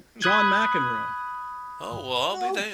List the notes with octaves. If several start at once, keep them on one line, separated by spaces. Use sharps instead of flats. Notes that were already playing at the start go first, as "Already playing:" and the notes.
B5 D#6 F#6 G#6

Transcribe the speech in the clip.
John McEnroe. Oh well, I'll no be damned.